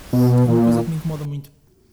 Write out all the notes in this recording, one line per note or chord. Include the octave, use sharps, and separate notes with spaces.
B2
A#2